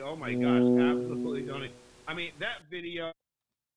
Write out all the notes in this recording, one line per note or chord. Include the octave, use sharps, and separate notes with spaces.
B2